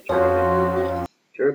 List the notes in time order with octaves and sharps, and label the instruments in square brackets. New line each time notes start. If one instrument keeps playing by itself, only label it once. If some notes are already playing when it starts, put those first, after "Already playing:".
[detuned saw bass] F2 [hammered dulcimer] F3 C#4 C5 [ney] F#4 [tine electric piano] C#5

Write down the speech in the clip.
Drew. And Drew,